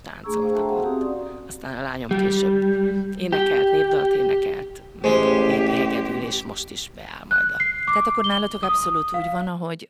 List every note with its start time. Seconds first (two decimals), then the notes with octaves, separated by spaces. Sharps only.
0.24 A3 D4 G#4 A#5 C#6 E6
0.40 G#4 C5 F5 G5
0.53 F#4 A4 E5 A5 A#5 C6
0.68 B3 F#4 G#4 F5 F#5
0.84 C4 F#4 G4 F5 C6 D#6
1.01 C#4 D5
2.11 G3
3.32 G4
5.04 A1 G#3 G4 C5
7.31 F#6
7.60 C7
7.88 D6
8.24 G7
8.63 D#6
9.14 F5